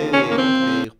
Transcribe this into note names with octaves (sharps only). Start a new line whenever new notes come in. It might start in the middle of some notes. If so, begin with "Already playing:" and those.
Already playing: D#2 C#3 F3
C#4
A#3
C4
C#3 F3